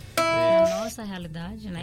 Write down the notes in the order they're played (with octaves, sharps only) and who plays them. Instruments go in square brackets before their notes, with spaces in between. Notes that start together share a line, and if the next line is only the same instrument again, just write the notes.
[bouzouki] E4